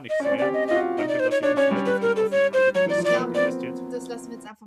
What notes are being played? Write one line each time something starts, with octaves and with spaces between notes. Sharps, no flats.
D#5
C#4
C4 D5
C#4
G4 D5
D#5
F4 D#5
F#4
D#4 D#5
D5
C5
C#5
D4 C#5
C#4 C#5
G3
B4
A#4
A4
C#5
C5
F#3 C#5
E3 D5
F3
A#3 D5
B3
C4 D5